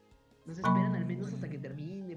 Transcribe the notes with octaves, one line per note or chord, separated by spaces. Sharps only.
C3 F3 F#3 A#3 B5 C#6